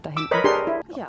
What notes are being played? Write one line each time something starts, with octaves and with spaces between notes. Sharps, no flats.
D6 E6
A#4 B4 C#5 D#5 B5
D4 G4 G#4 A#4 C6
E4